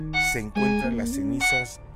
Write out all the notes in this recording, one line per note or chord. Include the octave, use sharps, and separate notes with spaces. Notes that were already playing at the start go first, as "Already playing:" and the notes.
Already playing: D#3
F#5
G#3 G#5
A#3
C#4
F#5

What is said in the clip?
se encuentran las cenizas